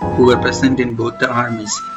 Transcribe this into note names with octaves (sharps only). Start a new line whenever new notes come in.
G1 F2 C#3 G#5
G#5
A#5
G1 F2 C#3 G#5
D#3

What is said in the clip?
who were present in the armies